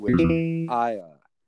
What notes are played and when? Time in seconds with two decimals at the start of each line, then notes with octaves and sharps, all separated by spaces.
0.08 B2
0.13 F2
0.19 E3
0.24 E2
0.29 E3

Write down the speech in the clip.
Which I, uh,